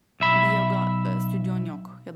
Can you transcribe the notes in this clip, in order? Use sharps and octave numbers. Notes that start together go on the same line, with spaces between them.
B1 E5 B5